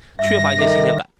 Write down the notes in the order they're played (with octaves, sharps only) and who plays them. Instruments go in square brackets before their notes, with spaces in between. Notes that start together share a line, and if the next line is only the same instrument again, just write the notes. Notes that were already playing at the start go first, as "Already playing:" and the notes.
[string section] G2 A#6 [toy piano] E5 E6
[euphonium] D#3 [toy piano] A4 E5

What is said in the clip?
缺乏一些新鲜感。